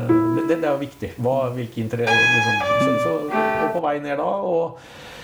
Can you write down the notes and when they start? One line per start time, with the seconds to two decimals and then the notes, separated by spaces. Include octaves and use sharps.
0.09 E4
2.07 G#5
2.63 D5
3.29 A3 G4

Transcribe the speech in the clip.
det, det er jo viktig. Hva, hvilke interesser liksom, så, Mm. så, Og på vei ned da, og